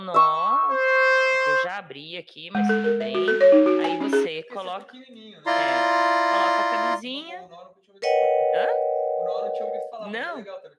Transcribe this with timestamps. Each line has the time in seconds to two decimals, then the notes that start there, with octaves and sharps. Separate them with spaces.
0.14 E5 C#6
0.71 C5
2.55 G#3
2.69 A4
2.84 A#4
3.00 E5
3.14 F#4
3.28 A4
3.41 C#5
3.52 D#4
3.66 F#4
3.84 G#5
4.01 C#4
4.13 G#4
5.46 E4 F4 D5 A#5 C6
8.02 A#4 B4 C#5 D#5 F#5 G5